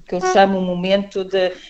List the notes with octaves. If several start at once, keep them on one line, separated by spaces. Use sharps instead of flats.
F#4